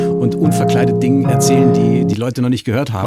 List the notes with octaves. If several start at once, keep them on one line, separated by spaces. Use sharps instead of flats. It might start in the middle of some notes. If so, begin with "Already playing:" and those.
Already playing: C#3 F3 G#3 C#4 C6
A#2 F3 G#3
C#3 F3 G#3 D#6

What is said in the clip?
und unverkleidet Dinge erzählen, die die Leute noch nicht gehört haben.